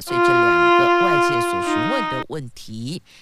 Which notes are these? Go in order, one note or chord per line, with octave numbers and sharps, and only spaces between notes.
F4
D#4